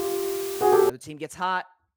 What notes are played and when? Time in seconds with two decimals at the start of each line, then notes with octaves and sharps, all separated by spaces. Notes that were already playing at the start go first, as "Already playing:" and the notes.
Already playing: F4 G4
0.61 F#4 G#4
0.72 G4 A4